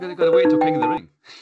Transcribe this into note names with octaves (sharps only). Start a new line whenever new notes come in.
B4
B4
D#4
G5
A5